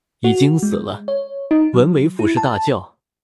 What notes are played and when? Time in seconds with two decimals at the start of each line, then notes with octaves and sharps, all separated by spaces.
0.24 F#4
0.63 G#3
1.08 C#5
1.51 D#4
1.74 F#3
2.19 E4
2.37 A5